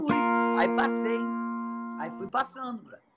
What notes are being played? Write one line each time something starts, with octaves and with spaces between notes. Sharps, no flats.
A#3 F4 A#4